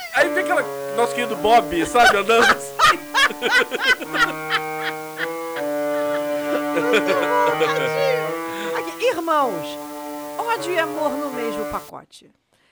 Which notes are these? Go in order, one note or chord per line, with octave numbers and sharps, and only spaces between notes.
D3
C#3
D3
D3
C#3
D3
D#3
E3
D3
D3
D#3
E3
E3
D3
D3
C#3
D3
D3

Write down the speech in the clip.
Aí veio aquela. Nosso querido Bob, sabe, andando assim. Muito bom, tadinho. Aqui, irmãos, ódio e amor no mesmo pacote.